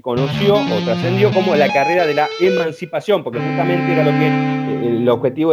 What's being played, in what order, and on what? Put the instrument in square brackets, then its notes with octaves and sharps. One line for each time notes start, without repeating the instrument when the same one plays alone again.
[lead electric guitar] D3
D2
C#4
F3
B2
G#3
G3
G#5
A4
B4
[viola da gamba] D3 C4